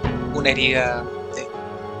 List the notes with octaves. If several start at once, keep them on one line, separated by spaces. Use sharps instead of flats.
D#1 C#2 A#2 B3